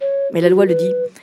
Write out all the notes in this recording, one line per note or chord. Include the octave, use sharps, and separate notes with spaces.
C#5
F#4
B4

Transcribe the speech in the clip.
mais la loi le dit,